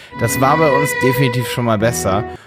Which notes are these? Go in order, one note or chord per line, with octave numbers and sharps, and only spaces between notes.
E2 C#3 E3 B4
E2 E3 F#4